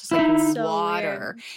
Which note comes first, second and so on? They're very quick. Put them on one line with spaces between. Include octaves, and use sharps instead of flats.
E4 E5 D#4